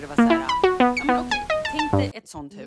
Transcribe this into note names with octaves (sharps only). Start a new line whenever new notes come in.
A#3
E4
B5
F#4
B3
C#7
B3
G#5
D#5
A5
A5
G2